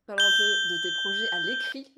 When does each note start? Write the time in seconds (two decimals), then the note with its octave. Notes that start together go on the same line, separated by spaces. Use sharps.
0.18 G6 G7